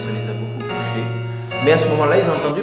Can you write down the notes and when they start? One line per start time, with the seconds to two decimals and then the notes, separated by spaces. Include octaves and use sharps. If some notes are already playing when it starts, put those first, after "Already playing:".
Already playing: A#2 G#3 B4
0.60 G#4
0.69 A#2 F#3 A#4
1.51 A#2 F#3 C#5
1.62 C#5
1.83 D#5
2.03 F#5
2.13 E5
2.23 D#5
2.34 E3 G#3 B4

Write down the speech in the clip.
ça les a beaucoup touchés. Mais à ce moment-là, ils ont entendu